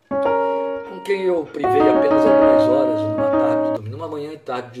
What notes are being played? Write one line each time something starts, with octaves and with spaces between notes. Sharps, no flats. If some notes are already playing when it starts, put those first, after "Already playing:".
C#4
A#4
F#4
D#4
C#4
D#4
C#4
D#4
C#4
D#4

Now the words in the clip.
com quem eu privei apenas algumas horas numa tarde de domingo, numa manhã e tarde